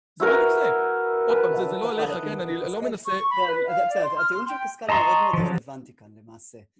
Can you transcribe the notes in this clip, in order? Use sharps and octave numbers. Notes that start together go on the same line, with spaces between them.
E4 F#4 A#4 B4
B4 A5
D#5
C#6
B5
B4
F5
D5
C6
F6
C6
G5
D#5 A5 A#5 C6 C#6
F3 F#3